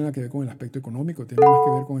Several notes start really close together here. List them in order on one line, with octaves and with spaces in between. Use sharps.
A4 F#5 B5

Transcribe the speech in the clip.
nada que ver con el aspecto económico, tiene más que ver con